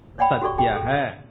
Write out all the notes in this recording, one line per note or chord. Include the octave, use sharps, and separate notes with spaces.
C#5 D5 F#5 G5 B5
F#4 G4 A4 D5 C#6
G#4 G5
A4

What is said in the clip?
சத்தியக